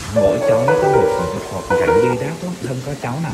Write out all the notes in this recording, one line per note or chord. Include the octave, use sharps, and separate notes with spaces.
D5
C#5
B4
G4
A#4
B4
A#4